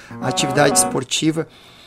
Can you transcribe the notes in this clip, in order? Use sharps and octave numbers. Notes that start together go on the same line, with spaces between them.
A#2
B2 F#3
C#2 C#3 F#3
A#2 G#3 A#3
B2 F#3 B3